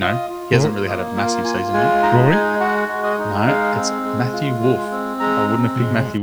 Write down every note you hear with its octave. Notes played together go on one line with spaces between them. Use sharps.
F4 D#5
F4
A#3
A#3 D#5
F4 A#4
F4 G#5
G#3 G#5
D#4 A#5
G#3 G#5
F#4 F#5
G#3
D#5
D#4
G#3 F5
C4
G#3
F4
G#3
C4
G#3 A#5
C4
G#3